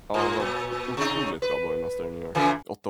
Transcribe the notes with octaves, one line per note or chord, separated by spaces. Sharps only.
A2
A#2
C3 D#4
B4
A#2 C#3 E3